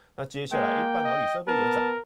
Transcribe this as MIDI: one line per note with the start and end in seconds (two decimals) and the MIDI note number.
0.52 0.86 56
0.52 1.13 58
0.52 1.38 79
1.04 1.37 75
1.48 1.95 59
1.48 2.01 70
1.48 1.90 81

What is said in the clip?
那接下来，哎，半导体设备也涨了。